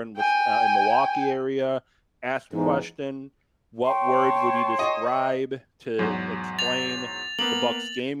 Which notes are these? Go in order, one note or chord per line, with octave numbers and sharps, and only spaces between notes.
G5 G#5
E2 G#2 D#4
C#5 G5 A5 C6
D#5
E2 G#2 F#3
A6 F7
A#3 B3 F#7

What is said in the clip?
in uh, in Milwaukee area ask the question, what word would you describe to explain the Bucks game